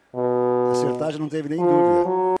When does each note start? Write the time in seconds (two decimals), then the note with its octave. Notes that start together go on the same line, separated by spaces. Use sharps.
0.15 B2
1.59 F3
2.05 F#3